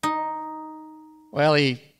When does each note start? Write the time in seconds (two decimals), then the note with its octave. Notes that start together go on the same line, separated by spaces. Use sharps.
0.03 D#4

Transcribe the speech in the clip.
Well, he